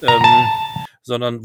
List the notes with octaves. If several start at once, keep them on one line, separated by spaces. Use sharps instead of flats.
A#5
A5